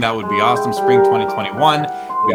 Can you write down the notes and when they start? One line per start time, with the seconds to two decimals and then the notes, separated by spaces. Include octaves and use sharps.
0.22 G#3
0.42 E4
0.56 G5
0.77 G3
0.96 A#4
1.28 D6
1.57 F#5
2.09 C6